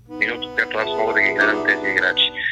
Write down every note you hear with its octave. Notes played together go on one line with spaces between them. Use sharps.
B3 D#4
F4 G#4 E5 A5
D4 D#4 G4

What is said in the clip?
минута, която аз мога да ги гледам тези играчи.